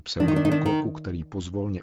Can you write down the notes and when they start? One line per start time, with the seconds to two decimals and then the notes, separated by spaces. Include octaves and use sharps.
0.20 D#3 D4
0.28 D#4
0.36 D4
0.45 D#4
0.52 D4
0.66 D#3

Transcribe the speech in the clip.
pseudopokroku, který pozvolně